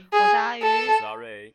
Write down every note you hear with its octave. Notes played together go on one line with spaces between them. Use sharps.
G#4
A4